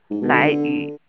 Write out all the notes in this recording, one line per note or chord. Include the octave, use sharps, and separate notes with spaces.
G#2
B2
D3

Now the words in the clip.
来与